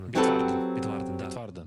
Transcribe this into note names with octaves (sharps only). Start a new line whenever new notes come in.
F#3 C4 F#4 G4 A4 B4